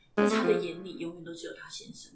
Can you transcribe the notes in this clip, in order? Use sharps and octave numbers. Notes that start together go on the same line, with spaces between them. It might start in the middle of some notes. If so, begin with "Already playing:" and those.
G#3
A3
F3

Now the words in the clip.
但是他的眼里永远都只有他先生。